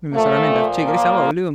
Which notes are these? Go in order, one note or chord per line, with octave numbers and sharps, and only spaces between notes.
A#2 F3 A3
A#3